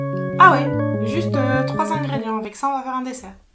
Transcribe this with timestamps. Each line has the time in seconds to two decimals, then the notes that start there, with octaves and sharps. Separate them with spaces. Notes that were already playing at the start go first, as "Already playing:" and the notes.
Already playing: C#3 C#5
0.13 F#3
0.33 C#3
0.53 D4 C#5
0.66 B4
0.74 A2
0.79 C#5
0.94 G#3
1.14 A2
1.34 C#4 D5
1.54 C#3
1.74 G#3
1.94 C#3
2.14 A3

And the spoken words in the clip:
Ah ouais, juste euh, trois 3 ingrédients. Avec ça on va faire un dessert.